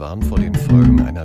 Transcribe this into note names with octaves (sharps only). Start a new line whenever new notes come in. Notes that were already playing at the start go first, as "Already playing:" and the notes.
D2
G#3
D3
B2
B1 A3
D4